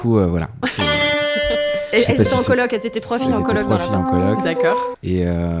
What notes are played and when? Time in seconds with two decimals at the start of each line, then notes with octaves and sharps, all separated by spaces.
0.80 D5 A5
2.25 C5
3.19 C4
4.56 B4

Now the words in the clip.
coup, euh, voilà. Elles étaient si en coloc, elles étaient trois filles en C'était coloc trois dans filles en coloc. D'accord. Et